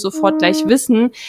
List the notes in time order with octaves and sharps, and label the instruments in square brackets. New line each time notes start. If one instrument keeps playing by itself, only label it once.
[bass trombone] D#4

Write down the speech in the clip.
sofort gleich wissen,